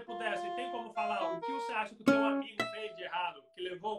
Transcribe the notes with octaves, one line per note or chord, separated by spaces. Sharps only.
F4
F5
E4
A#4
C#4
E5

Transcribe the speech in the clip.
puder, você tem como falar o que você acha que o teu amigo fez de errado, que levou